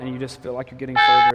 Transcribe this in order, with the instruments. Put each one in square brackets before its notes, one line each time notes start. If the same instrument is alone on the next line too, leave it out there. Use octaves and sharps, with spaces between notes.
[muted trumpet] A4 [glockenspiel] G#5 G6